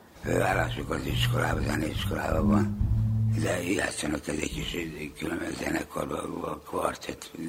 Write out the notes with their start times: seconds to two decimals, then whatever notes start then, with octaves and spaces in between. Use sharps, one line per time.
0.23 A#2
0.52 A#2
0.80 C3
1.09 B2
1.52 A2
1.95 G2
2.31 A2
2.37 G#2
2.80 A2
4.51 D#3